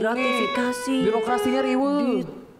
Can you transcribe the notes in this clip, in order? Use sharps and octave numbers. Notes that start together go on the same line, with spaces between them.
C#5
B4
A4
G#4